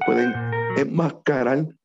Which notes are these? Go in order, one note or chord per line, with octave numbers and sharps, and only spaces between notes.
F#5
C5
A#2
A#4
F#3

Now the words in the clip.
pueden enmascarar